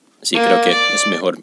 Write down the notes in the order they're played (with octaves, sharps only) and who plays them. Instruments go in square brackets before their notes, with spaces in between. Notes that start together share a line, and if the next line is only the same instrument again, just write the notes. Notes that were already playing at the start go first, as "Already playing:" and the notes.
[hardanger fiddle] A#3
D5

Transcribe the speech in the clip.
Sí, creo que es mejor